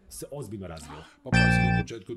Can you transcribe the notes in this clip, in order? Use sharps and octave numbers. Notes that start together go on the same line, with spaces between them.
A#1 G5 A6 D7 E7